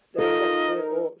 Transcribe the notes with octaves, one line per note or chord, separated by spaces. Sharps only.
D#4 F4 A4 A#4 D#5